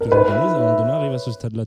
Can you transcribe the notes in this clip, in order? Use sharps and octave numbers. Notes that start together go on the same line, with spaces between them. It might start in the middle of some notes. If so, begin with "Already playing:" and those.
A#4
D#4 B4
F#4 C#5 E5
D#4
F#4 C#5 E5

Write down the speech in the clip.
que j'organise, à un moment donné, arrive à ce stade-là.